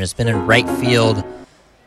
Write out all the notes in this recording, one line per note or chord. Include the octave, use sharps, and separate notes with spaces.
A#4
F2 F4 G#4
F2 D#4 F#4
C#3 C#4 F4
C#3 D#4 F#4
F2 D#4 F#4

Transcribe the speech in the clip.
has been in right field.